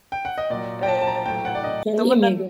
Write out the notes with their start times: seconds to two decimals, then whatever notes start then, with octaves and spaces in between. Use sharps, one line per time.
0.12 G5
0.25 F#5
0.38 D#5
0.50 A#2 F#3 D5
0.83 G5
0.88 A5
1.02 A5
1.07 A#5
1.26 A2 F#3 G5
1.45 F#5
1.55 D5
1.64 D#5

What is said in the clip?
é... Então vou dar,